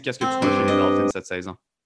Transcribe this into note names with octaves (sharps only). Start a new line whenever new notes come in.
C4
G2
D#5